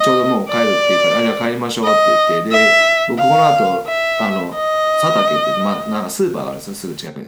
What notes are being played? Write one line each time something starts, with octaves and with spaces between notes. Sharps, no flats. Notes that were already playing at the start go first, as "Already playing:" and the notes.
Already playing: D#5
D5
D#5
E5
F5
E5
D#5